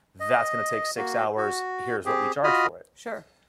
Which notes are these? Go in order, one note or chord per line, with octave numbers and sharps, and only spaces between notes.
D#5
A#3 F#4
F#4
C4 G4 G#4
F4 F#4 D#5 B5 D#6 F6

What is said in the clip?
That's going to take six hours. Here's what we charge for it Sure.